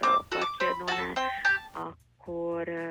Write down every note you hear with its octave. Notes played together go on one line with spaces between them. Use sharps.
C4 D6
F#4 A4
D6
C4 B5
F#4 A4 A5
C4 G5
G4 A5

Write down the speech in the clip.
a parkiadónál, akkor,